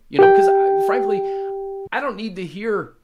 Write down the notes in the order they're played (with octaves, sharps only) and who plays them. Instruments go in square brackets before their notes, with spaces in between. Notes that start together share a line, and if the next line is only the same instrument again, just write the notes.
[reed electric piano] G4 G5